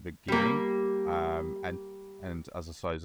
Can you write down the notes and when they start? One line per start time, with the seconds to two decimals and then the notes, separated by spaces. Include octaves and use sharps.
0.28 G3 A#3